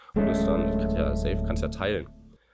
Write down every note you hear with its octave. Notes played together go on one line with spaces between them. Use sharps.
D1 G#3 A3 C#4